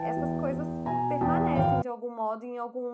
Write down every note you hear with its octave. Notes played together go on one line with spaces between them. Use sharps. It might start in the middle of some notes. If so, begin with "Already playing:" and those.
Already playing: E3 G5 A5
E2
E2
B2 G#5 A#5
E2 G5 A5
G#1 F5 G5